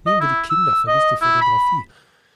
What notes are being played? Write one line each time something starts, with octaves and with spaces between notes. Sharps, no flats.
D#5
E4
E6
D#5
E4
B5